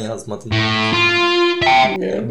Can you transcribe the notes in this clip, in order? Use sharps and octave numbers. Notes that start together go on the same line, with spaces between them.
A2
F4
E5 G5